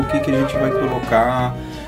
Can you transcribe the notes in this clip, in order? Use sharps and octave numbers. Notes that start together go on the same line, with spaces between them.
D#5
D5
C5
D5
D#5
G4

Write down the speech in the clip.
o que, que a gente vai colocar,